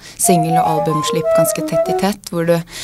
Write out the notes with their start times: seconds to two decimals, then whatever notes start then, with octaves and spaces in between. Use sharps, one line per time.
0.25 F5
0.49 F#5
0.63 G#5
0.76 D5
0.89 C6
1.07 A#4
1.23 E5
1.46 D#5
1.58 D#4
1.72 E5
1.85 F#4